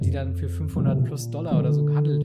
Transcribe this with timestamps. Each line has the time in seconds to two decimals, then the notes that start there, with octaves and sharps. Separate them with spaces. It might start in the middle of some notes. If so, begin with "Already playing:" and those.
0.01 F2
0.77 A#2
0.87 C3
0.98 A#2
1.51 D3